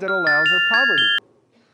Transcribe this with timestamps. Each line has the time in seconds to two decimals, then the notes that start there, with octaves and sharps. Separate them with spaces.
0.08 F6
0.27 A6
0.46 F7
0.74 G#6
0.98 G7